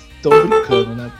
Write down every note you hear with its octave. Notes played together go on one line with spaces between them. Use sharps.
A4
A4
G4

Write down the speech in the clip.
tão brincando, né?